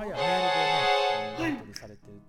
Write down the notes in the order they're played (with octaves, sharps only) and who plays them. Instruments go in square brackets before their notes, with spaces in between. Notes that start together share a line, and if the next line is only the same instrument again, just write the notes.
[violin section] G#4 A4 C5 C#5 F#5 A5